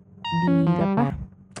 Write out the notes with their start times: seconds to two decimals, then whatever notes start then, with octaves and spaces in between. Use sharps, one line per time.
0.24 A#5
0.48 C#4
0.67 F3
0.81 G3
0.97 C#3